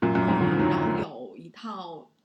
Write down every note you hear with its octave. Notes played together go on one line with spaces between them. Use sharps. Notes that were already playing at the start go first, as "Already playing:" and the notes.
F#2 A#2
F#2
F2 G#2
D3 F3
D#3 F#3